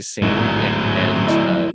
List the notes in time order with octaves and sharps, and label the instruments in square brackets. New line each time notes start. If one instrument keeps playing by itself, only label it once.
[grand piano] A1 G#2 [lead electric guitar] F#3 A3
[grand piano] E4 D5 D#5